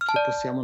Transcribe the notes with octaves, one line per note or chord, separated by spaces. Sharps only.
F6
A5
D5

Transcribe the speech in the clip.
che possiamo